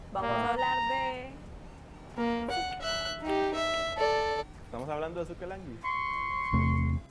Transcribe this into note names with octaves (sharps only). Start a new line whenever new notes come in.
A#3
A#5
A#3
F#5
E5 F#6
D#4 G4
E5
A4 D5
C6 C#6
E2 C3 A3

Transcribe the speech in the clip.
Vamos Ajá. a hablar de. Azúcar. Estamos hablando de Azuka Langui. No.